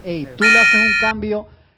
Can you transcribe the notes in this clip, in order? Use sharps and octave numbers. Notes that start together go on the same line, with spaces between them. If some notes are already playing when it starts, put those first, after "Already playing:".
F6 A6 A#6 D7 D#7